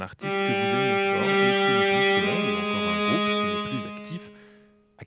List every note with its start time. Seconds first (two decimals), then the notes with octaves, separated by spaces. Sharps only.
0.23 G3
1.23 G3
2.24 G#3